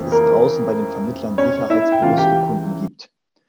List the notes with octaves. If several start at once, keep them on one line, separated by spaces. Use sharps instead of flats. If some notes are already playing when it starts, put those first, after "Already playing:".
Already playing: F2 C#3 E3
A#3 A#4
C#4 C#5
E4 E5
G5
C#2 C#3 E3 F4 F5
G4 G5